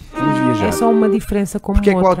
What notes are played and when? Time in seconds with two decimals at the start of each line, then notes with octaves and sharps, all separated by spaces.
0.14 D#4
0.62 G4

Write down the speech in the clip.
Vamos viajar. É só uma diferença como Porque é que o outra.